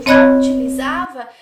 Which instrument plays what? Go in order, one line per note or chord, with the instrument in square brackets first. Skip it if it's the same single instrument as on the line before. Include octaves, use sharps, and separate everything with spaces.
[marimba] C4 C#5 D#5 B5 F#6 G#6